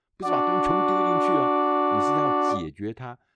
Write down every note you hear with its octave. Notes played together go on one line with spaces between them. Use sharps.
D4 F#4 D5